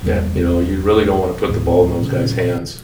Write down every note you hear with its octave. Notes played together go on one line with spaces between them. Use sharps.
F#1 E2 G3 A#3
D1 D#2 A2
A#2 C#3 F#3 C#4